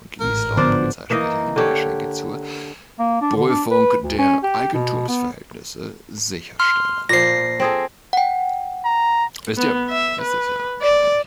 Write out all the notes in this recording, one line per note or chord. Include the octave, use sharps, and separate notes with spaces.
A1 G#2 A#4
D3 F3 B3 D4 C5 D5
E3 A#3 D#4 D#5
D3 G4 C#5
A#3
D4
D3
D4
B4
D2
C#4
G4
B2
B3
C6 F6
A#2 F3 A#6 C7
C4 G#4 A4
F#5 G5
A#5
B3
E5
B4
D5